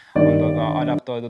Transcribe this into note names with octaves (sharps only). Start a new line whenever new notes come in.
G1 G2 D#3 D5